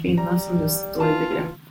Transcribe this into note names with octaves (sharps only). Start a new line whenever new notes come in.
G3 A#5
E3 F4 A5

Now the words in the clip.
kvinna som just står i begrepp